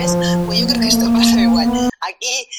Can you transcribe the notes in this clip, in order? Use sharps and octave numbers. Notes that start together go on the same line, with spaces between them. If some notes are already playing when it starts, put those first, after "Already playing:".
Already playing: F3
A#3
B3
A#3
A3
A#3
B3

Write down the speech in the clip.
es. Pues yo creo que esto pasa igual. Aquí